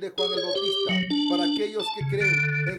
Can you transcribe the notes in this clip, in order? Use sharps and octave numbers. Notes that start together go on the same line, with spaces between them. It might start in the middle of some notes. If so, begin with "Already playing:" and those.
G#4
C#5
G4
F#3
D4
A5
C#3
D3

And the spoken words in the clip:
de Juan el Bautista para aquellos que creen en